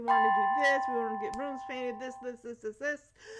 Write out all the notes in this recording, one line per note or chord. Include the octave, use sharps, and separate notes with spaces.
G5 B5 C6 A6